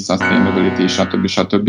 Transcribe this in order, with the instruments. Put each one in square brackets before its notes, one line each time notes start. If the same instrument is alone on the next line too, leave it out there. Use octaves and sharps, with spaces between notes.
[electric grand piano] F#2 F#6 C#7 [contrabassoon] B2